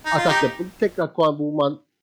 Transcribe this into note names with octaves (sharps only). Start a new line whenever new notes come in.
D#4
F4
D#4 G4